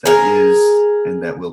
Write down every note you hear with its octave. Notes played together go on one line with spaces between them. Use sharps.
G#4 A#4